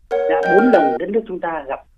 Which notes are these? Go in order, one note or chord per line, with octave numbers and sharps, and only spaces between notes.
A#4 C#5 F#5
A#4 D#5 G5 G6
F6
A#4 D#5 G5 F#6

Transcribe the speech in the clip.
đã bốn lần đất nước chúng ta gặp